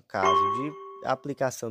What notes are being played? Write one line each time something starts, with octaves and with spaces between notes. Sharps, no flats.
G4 C6 C#6